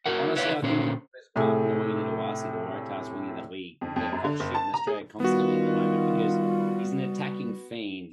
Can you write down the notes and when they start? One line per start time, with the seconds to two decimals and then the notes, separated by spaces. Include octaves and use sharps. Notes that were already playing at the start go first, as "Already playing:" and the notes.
0.06 E4 F#4 A#4 F#5
0.36 E4 B4 C#5 D5 E5 F5
0.62 A#2 D3 C#4 C5
1.36 A2 C3 A3 G#4
3.81 F2
3.96 F2
4.12 F#2
4.24 D3
4.40 F#1
4.55 A5
4.74 A#5
4.87 G#4
5.20 D#3 G3 B3 F4 F#4